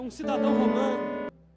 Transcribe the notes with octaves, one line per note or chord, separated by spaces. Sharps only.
A3 D4
C#4
B3
G#3